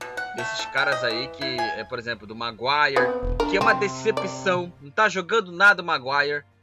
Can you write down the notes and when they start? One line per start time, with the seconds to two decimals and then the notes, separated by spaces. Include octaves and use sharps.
0.01 B2
0.17 F#5
0.38 A3
0.59 A4
0.77 G5
0.92 D#5
1.10 E3
1.41 E4
1.58 G#5
2.96 B3 C4 B4
3.23 E1
3.40 D4 A#4
3.61 C3 C4
4.17 D5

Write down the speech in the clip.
desses caras aí que, é, por exemplo, do Maguire, que é uma decepção, não tá jogando nada o Maguire.